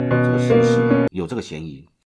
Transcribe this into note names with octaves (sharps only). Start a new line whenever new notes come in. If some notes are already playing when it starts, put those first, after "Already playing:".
Already playing: B2 C#4
B2
A#3
C#4